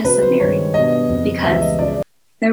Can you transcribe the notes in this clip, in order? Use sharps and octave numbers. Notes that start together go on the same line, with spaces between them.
C#3 F#3 B3 B4
C5
G2 D#3 G#3 C#5
B2 G3 B3 D4 D#5
F2 C#3 F3
C#2 C#3 E3 G3 B3 E5
D#5
C#3 F3 G#3 D5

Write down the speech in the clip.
us of Mary, because there